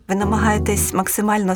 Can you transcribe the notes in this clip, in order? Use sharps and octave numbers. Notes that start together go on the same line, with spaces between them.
E2 C3 D#3 A3 C4 F#4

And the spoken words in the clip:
Ви намагаєтесь максимально